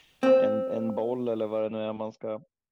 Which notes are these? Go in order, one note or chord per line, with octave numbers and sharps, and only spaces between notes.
C4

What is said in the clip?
en, en boll eller vad det nu är man ska